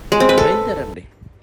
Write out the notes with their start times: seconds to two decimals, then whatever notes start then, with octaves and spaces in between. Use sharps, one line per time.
0.12 G#3
0.20 C4
0.29 B4
0.38 A4